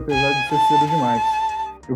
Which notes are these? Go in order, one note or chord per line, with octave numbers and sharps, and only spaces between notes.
G#5
A5
A5